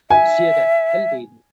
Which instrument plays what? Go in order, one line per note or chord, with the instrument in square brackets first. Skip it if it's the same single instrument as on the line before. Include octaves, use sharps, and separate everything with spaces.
[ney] E5 [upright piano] G#5